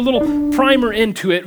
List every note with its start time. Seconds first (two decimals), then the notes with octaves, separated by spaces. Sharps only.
0.15 D5
0.21 D#4
0.26 D4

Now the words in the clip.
little primer into it.